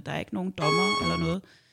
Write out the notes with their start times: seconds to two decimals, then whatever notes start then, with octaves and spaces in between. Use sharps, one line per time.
0.62 G#4 C#6
1.01 E2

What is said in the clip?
Der er ikke nogen dommer eller noget.